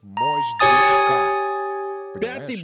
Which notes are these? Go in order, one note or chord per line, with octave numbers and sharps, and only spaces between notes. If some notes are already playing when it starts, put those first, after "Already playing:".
A#5
G4 C#5 G#5 D#6 A6